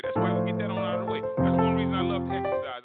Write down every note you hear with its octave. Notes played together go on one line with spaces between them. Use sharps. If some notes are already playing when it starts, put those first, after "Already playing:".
C5
A2 F3 A3 A4
D5
C5
C5
D5
D5
C5
A4
C5
F2 C3 F3 C4 C5
C5
A4
F4
G4
D5
C5